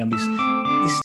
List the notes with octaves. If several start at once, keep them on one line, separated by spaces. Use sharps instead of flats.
A3 E6
C4 D6
D3 D6